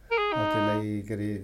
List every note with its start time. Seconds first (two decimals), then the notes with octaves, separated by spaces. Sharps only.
0.11 A#4
0.18 G#4
0.32 D#4